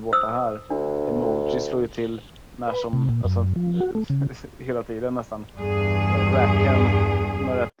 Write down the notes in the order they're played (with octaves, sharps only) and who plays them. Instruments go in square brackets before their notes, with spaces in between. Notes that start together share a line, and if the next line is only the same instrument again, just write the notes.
[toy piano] C5 D#6 E6
[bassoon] D2 [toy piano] D4
[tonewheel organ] B4
C3
A#2
F#2
F3
F#4
A3
C#3
[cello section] E2 G2 G#4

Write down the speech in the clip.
borta här. Emoji slår ju till när som alltså hela tiden nästan. Eh, Rackham med rätt